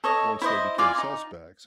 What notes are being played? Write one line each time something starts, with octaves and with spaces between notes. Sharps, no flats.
A4 C#5 D#5
E4 C5 D#5
F4 D5 F5 G#5
D#4